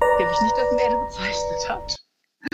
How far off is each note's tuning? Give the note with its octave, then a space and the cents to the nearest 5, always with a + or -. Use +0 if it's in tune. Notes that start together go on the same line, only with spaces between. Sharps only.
B4 +0 D5 +0 A#5 +0